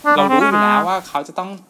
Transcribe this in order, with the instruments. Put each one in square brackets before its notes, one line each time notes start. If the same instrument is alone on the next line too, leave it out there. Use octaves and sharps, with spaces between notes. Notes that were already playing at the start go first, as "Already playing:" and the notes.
[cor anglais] D4
G3
C4
C#4
G#3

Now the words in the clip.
เรารู้อยู่แล้วว่าเขาจะต้อง